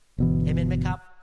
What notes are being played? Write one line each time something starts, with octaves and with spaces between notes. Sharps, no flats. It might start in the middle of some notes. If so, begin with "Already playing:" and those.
G1 B2 E3